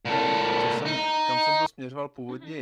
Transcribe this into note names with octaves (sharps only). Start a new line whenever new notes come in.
A#2 A4
D#4